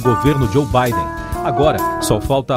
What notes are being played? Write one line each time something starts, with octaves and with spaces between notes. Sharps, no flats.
D4
E4
F4
F#4
E4
D#4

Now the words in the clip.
governo Joe Biden. Agora, só falta